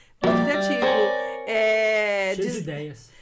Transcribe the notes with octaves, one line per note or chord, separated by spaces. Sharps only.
F3 G3 A#3 F#4 D5 E5
G3
C4 A#4 C5 C#5 G#5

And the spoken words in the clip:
Muito criativo. É, Cheio de des- ideias.